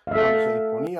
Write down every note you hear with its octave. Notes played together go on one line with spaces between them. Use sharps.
A4 E5 F5